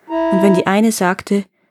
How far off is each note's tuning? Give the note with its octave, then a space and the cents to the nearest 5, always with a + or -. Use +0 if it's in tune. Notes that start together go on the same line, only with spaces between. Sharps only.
E4 +0 A#5 +0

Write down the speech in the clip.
Und wenn die eine sagte,